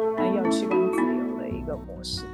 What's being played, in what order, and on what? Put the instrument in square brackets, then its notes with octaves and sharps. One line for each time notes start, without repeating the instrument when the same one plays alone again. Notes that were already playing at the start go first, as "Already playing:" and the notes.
Already playing: [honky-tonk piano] A3
[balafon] B3 D#4
C#4 E4
D#4 F#4
E4
B3 D#4